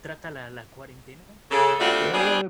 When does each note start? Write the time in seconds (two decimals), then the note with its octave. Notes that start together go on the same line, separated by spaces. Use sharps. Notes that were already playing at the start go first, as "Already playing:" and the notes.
1.51 C#3 A4
1.80 G3 A3 C4 D4 F4 F#4
2.13 G3 B3 C4 D4 G#4